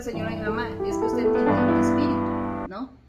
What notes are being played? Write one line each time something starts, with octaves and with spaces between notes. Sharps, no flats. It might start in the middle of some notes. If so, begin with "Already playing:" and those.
G2 E3
A4
G4
E4
A4
B3
A3
B3
G2 E3 D4
B3
E4